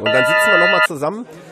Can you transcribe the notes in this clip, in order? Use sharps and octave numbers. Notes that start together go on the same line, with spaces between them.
D#5 A5 B5 F6